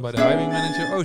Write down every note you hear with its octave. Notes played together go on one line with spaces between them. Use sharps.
B3 C#4 D4 G#4 E5
G#5 A6